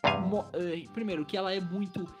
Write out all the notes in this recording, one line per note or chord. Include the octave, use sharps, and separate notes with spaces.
E2 G2 C3 G3 F5 G#5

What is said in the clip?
eh, primeiro, que ela é muito